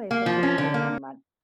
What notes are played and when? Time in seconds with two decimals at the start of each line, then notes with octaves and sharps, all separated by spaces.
0.11 A#3
0.26 F3
0.43 C#4
0.58 D3
0.74 A#3